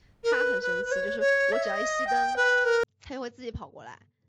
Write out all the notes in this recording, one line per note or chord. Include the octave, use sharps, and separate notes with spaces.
A#4
B4
B4
B4
C#5
C#5
E5
D#5
G5
B4
A#4